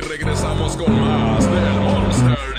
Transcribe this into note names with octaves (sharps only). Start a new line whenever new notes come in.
F#1
D2 A2 G#3
A#1 G2 D3 C4
B2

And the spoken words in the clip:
regresamos con más del Monster